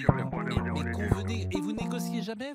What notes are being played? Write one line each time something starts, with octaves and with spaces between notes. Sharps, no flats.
C3 F3 G3
E3 G#3
F2 F3 A#3
F#2
D4
F3 A#3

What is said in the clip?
oui. bon, bon, on mais, on mais convenez. Et vous négociez jamais,